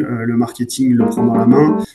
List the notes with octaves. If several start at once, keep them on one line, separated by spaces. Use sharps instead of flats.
G#3 A#3
G3 A3
G3 A3
G#3 A#3
G3 A3